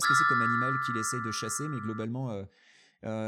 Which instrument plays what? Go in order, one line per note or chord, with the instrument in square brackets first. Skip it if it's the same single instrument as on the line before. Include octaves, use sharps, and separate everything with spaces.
[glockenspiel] D6 E6 F6 G#6 A6 B6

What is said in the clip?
ce que c'est comme animal qu'il essaye de chasser, mais globalement.